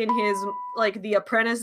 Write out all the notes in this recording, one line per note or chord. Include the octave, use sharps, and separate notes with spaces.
B5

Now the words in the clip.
in his like the apprentice